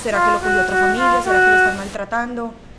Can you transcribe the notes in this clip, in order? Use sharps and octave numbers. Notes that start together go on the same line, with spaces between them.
F4
F#4
F#4
F4
F#4